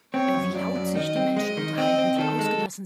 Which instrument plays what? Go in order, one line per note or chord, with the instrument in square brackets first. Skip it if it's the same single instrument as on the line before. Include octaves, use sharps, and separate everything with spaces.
[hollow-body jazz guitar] C4 [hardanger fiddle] C#5
[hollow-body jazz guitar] F#2
[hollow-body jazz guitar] F#2 [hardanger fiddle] D5
[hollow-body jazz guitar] F#2
[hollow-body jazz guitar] D#3 [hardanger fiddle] D#5
[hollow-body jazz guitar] C4
[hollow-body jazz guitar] G#3 [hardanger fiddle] D#5
[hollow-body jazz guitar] D#3
[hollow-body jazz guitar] C4 [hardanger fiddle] D#5
[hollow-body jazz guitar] C4
[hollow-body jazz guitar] D#3 [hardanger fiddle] A4
[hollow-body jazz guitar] G#3